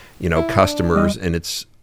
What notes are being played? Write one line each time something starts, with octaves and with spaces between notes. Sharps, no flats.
E4
D4
G3 D#5